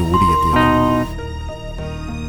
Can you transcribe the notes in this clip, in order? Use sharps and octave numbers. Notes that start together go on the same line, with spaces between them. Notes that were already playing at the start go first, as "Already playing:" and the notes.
C6
B2 D#4